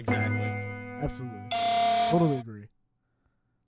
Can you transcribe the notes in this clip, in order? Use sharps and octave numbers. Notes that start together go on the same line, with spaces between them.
G#2 B3 C7
A3 F5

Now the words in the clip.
Exactly. absolutely, totally agree.